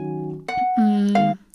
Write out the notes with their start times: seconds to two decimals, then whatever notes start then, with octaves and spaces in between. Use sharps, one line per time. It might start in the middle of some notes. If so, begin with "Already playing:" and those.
Already playing: D#3 F#3 C#4 F#4 G#5
0.48 F#5
1.15 D#3 A#3 F5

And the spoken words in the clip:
Hm,